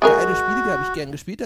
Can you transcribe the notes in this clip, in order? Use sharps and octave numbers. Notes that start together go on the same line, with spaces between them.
G#3 F#4 G#4 A#4